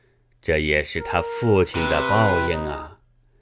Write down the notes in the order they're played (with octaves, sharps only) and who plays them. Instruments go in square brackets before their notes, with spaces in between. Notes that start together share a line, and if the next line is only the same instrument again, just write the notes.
[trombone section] A#4
[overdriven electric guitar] C3 [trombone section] B4
[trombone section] D#4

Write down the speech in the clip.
：“这也是他父亲的报应啊！